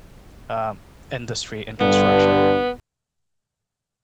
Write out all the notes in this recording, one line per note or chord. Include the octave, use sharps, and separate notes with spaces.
G2 D3 B3